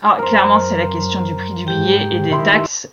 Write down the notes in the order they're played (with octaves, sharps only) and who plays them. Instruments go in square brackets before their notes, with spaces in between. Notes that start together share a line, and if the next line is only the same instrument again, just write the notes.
[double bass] F#2 [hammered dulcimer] A#4 C5
[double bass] G#2 [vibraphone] G4 G5
[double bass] D#3 [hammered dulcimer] E4 C6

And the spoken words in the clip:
Alors, Clairement, c'est la question du prix du billet et des taxes.